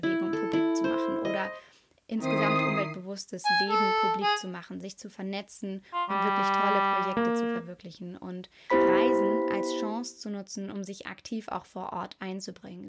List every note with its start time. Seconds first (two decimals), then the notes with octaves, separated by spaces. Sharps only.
0.03 E4
0.33 A4
0.53 E4
0.84 C5
1.25 D#5
2.20 D#3 C4 E4 D#6 C7
3.45 G#5
3.69 A4
4.23 G#4
5.93 F4
6.10 G3
7.17 A#3
8.70 B3 E4 G4 C5 B5 B6